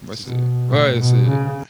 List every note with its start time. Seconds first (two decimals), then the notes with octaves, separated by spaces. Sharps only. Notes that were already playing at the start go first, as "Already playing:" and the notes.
0.25 B2
0.69 A2
0.98 B2
1.28 C#3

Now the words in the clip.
moi. Ouais, c'est...